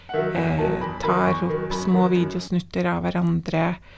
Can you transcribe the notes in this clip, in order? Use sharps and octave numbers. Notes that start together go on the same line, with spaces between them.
F#5
D#3 F#3 E5
E2 G#5
D#3 F#3 A5
E2 B5
D#3 F#3 B5
E2 C#6
D#3 F#3
F#2 B5
D#3 F#3
F#2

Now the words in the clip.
eh, tar opp små videosnutter av hverandre